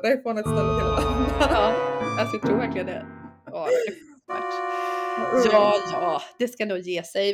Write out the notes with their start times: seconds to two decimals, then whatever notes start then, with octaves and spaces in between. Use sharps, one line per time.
0.46 A1 D#2 A3 D#6
0.82 G#1 C#3
1.54 B4
2.01 A2 D6
2.42 F#2 C3 E3 A#3
4.29 F4 F#4 D5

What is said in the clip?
dig från ett ställe till ett annat. Ja, alltså jag tror verkligen det. Ja, Ja, ja, det ska nog ge sig.